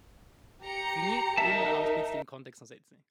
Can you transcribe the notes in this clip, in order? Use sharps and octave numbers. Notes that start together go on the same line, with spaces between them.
G4 A#5 C#7
D#4 A#4 E5 A5